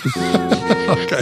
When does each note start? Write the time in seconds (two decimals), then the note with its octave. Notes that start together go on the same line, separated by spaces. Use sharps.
0.15 F2 F#4
0.61 F2 A#4